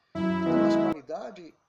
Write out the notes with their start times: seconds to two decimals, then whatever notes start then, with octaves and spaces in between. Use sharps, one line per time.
0.15 F#2 E4
0.46 D#3 G#3 B3 D#4